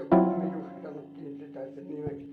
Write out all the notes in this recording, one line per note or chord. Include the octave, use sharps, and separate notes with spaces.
F#3 C4 E4 F4